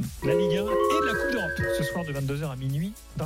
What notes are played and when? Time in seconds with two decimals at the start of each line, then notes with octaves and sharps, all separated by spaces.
0.22 F4 G#4 C5
0.68 F4 G#4 C5 C6
0.80 C#6
0.91 E6
1.02 G6
1.14 F4 A#4 C#5 G#6
1.37 G6
1.49 G#6
1.60 F4 A#4 C#5 A#6
1.83 A#6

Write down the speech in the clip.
la Ligue 1 et de la Coupe d'Europe ce soir de 22h à minuit dans